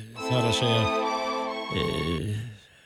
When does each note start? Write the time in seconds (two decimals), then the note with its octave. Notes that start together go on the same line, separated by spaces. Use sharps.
0.18 A3 C4 E4 A4 E6
0.62 D#6
1.05 D6
1.49 C#6